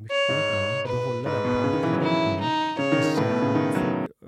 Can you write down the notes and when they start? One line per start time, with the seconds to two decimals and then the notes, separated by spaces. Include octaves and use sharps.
0.11 C#5
0.29 G#2
0.87 B4
1.26 G#2 B4
1.45 B2
1.64 C#3
1.73 D#3
1.83 E3
1.93 F#3
2.02 E4
2.41 D#4
2.79 C#3 C#5
2.92 D#3
3.04 D#3
3.17 A2 B4
3.30 B2
3.42 C#3
3.55 D#3
3.75 F#3